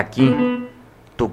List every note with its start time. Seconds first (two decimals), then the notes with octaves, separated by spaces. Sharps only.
0.19 C#3
0.26 B3
0.32 D3
0.39 B3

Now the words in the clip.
aquí, tu